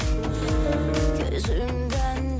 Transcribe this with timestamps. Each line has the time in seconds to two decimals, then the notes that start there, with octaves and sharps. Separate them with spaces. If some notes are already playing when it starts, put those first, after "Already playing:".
Already playing: D#3
0.17 A3
0.42 D#3
0.66 D4
0.88 D#3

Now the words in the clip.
Gözümden